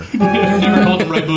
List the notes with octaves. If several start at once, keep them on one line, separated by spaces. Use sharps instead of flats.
F2 G4 D5 G#5
G#3 A3 F#5 D#6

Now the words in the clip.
I You've never called him Right Boogie.